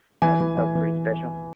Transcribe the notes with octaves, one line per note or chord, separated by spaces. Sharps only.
E3 G#5
E3
E3
E3